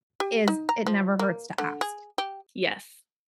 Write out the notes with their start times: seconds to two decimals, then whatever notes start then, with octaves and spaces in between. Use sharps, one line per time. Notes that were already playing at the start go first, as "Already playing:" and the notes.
0.20 G4
0.48 D#4
0.69 A#5
0.86 F3
1.19 A#3
1.58 D3
1.81 G#4
2.18 G4